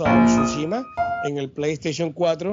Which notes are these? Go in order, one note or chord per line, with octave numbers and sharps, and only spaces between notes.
A#1
D#6
F5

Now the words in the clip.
of Tsushima en el PlayStation 4.